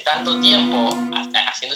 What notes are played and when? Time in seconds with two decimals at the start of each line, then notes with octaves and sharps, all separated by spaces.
0.16 B3 F4